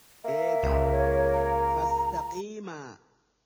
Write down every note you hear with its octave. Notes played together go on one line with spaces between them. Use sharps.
A#3 E5
C#2
C#5
A#5